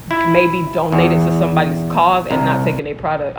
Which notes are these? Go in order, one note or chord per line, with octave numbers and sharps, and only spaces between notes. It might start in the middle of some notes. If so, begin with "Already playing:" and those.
E4
E2
C2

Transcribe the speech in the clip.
maybe donated to somebody's cause and not taken a product.